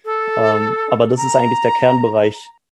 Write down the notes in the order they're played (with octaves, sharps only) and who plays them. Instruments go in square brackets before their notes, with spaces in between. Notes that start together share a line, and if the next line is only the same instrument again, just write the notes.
[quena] A4
A#5